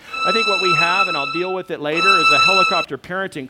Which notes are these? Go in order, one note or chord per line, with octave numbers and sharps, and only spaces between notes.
E6
E6